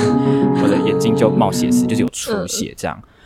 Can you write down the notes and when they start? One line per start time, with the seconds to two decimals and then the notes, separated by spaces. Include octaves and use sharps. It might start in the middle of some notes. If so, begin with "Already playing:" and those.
Already playing: B2 G#4
0.10 C#3
0.25 C#3
0.42 F#3
0.57 C#3
0.73 C#3 A4
0.89 C#3
1.05 C#3
1.21 F#3
1.37 F#3
1.53 B2
1.69 B2
1.85 B2